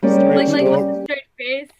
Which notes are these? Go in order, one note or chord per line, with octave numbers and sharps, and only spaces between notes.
G3 A#3 C#4 G4 G#4 D5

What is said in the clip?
Straight Like, like store. with a straight face.